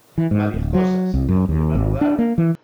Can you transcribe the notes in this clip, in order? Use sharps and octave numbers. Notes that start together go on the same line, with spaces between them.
E3
G#2
D1
F#3
C2
F#2
D#2
G#1
D4
A#3
E3